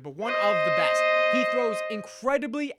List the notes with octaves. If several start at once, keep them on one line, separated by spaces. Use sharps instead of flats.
C5 D#5